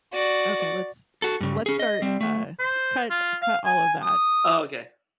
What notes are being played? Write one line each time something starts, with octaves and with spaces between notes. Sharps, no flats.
F#4 D5
F#4 A4
G2 C#3
C#4 G#4
D#5
G3 C4
A3
C5
F4
F5
G#5
D#6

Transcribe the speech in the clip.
Okay, let's let's start uh cut cut all of that. Oh, okay.